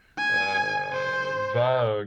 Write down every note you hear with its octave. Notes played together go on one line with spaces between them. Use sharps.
G#5
C5